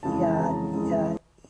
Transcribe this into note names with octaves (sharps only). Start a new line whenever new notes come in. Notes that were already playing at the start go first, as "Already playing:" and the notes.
F2 C#3 E3 G#3 A5
A5
F2 C#3 E3 G#3 A#5
F2 C#3 E3 G#3